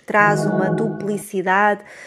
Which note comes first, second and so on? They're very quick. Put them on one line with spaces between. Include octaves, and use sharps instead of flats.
D#3 E3 F#4 G#3